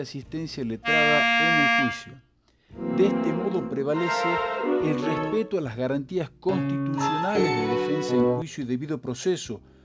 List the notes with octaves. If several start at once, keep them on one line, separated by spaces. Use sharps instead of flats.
A#3
E3 F#3 A3 A#3 C4
A4 A#4 C5 E5 F5 A#5
B3 D4 F#4
D#3 A4 C#5
C#3
G#4 A5 A#5 E6
D3 F#3 A4 A5 C#7 D7
F#4 B4
B2